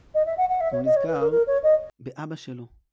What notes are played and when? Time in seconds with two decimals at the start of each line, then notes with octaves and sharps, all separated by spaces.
0.14 D#5
0.26 E5
0.37 F#5
0.49 F#5
0.61 E5
0.72 C#5
0.85 D#5
0.96 C#5
1.08 B4
1.20 A#4
1.31 A#4
1.47 C#5
1.63 D#5